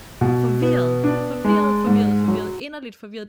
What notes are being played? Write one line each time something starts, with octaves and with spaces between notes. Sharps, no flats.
B2
B3
D4
G#3
G#2
F#3